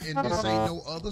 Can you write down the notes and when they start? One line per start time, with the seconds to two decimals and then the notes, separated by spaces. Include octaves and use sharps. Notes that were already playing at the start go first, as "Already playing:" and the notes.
0.16 C#4
0.23 B2
0.29 F3
0.36 A3
0.42 A2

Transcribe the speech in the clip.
and this ain't no other